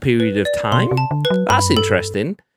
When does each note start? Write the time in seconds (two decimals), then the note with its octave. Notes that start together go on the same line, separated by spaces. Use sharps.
0.20 B4
0.45 D5
0.72 B2 C6
0.91 C3
0.97 A5
1.11 D3
1.25 B4
1.30 F#3
1.50 G2 B5
1.64 F#2
1.77 G2 A4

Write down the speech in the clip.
period of time. That's interesting.